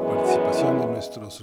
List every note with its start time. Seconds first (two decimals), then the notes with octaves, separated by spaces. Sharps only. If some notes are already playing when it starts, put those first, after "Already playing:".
Already playing: F#2 E3 G#3 B3
0.24 F#4
0.55 E4